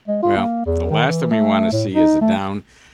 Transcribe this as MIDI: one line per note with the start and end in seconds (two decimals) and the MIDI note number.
0.08 0.19 56
0.23 0.36 65
0.37 0.63 58
0.66 0.89 40
0.90 1.03 51
1.07 1.31 52
1.31 1.68 57
1.72 1.86 45
1.94 2.17 63
2.21 2.34 57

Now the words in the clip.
Well, the last thing we want to see is a down,